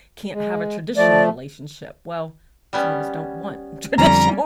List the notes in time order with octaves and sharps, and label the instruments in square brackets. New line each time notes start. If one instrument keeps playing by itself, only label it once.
[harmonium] G#3
[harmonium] F3 A3 [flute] D5
[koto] G3 B3 C#4
[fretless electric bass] F2 D3 [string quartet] G3 [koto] C#4 [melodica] A#5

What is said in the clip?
can't have a traditional relationship. Well, some of us don't want traditional